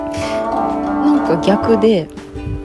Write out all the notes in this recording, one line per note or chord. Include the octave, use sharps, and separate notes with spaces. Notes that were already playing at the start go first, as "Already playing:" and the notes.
Already playing: D4 E4 G4
A2 A3
A3
D3 G3 C4
D3 G3
A2 A3
A2 A3 C4